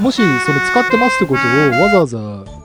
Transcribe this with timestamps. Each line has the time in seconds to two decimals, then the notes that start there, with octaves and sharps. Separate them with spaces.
0.19 F#4
0.45 F#4
0.91 C5
1.33 C#4
1.72 F5